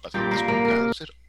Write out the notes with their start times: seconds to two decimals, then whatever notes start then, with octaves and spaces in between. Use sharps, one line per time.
0.14 A#2 G3 A#3 G4
0.31 A#3
0.48 A#3
0.65 A#4